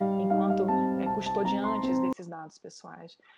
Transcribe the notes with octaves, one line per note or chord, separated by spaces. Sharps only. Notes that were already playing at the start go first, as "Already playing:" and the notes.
Already playing: G3 D#4 F5
D#4 F5
F5
C4 A5
C3 A5
A5
C4 A#5
C6
C4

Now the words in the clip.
enquanto é, custodiantes desses dados pessoais.